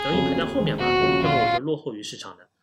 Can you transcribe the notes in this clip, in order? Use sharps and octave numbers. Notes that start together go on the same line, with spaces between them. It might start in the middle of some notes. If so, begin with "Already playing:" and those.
Already playing: G#4
F2 C#3 F#3
D#2
D#3 G#3 C4
E1 F#4
D#2 C#3 F3
A#1 F4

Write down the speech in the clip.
对吧？因为排在后面嘛，那么我就落后于市场的。